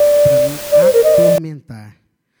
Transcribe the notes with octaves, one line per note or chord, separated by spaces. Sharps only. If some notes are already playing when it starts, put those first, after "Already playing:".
Already playing: D5
D5
C5
A#4
D#5
D5